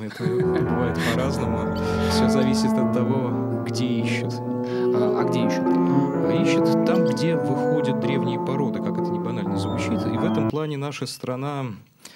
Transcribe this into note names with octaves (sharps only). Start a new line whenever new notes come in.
F#3
E2
E2
E2
F1
F1
F1
F1
A3
A3
A3
A#2
C4
G3
A#2
A#2
B2
B2
B2
F#3
G#3
F3
C4
F3
C#3
E3
E3
A3
B3
B3
D3
B3
A3
F3
F3
A3
F3
F3
F3
G2
B1
A2
A2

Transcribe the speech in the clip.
Это бывает по-разному. Все зависит от того, где ищут. Ага, а где ищут? А ищет там, где выходят древние породы, как это не банально звучит. И в этом плане наша страна